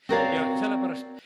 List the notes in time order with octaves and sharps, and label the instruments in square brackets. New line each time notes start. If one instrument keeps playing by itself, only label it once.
[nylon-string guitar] C4 F#4 A#4 C#5 D5 F5